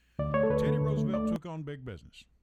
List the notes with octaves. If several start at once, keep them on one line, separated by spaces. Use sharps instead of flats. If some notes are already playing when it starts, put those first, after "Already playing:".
D2 D5
A3 C#5
A4
D2 B4
D3
D2
A3
D5